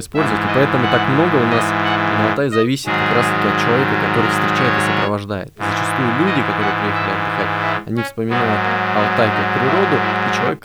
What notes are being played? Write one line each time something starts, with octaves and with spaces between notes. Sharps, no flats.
G#2 E3 E5
D#5
F#5
D#5
F#5
D#5
G#2 D#3 F#3 G#4
A#4
C#5
G#2 E3
D#5
F#5
E5
E4
C#4
G#2 F#3 B3
A#3
B3
D#4
E4
E4